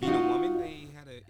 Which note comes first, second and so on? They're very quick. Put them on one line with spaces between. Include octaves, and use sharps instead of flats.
F#4 F4 D#4